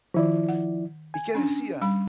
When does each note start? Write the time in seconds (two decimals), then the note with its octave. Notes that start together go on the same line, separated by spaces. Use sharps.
0.14 D#3 F3 E4 D5
0.49 F#5
1.14 G#5
1.35 C#4 D4
1.82 G3 B5